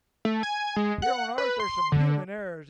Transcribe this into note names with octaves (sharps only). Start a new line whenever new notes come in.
A3
G#5
G#3
F#5
B4
C6
D3